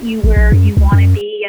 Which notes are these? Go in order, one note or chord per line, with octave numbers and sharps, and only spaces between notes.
A1
A#1
F#2
C#2
F#2